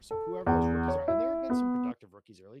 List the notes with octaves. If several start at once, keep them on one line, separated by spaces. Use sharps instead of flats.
A4
E2
C#5
E4
B3